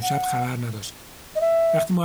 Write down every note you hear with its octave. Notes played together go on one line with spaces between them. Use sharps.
F#5
D#5
E5